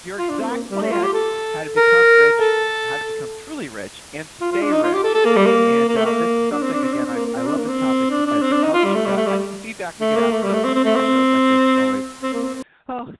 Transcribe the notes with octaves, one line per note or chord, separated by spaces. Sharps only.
F4
D4
C4
A#3
G3
A3
F4
G4
A4
A#4
A4
F4
F4
D4
D#4
F4
G4
A4
A4
A#3
G3
A#3
A#3
A3
A#3
D4
C4
D4
C4
D4
C4
A#3
A#3
C4
D4
A#3
C4
D4
D4
C4
D4
D#4
F4
G3
A3
G3
A3
G3
A3
A#3
A3
G3
A3
C4
C4
A3
C4
C4
A#3
C4